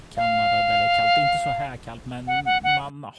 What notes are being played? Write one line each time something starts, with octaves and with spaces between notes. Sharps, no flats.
F5
F#5
F#5
F#5